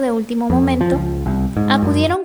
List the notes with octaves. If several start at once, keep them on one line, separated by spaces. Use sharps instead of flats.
F2
F3
C#2
C2
G#2
F#2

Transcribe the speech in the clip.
de último momento. Acudieron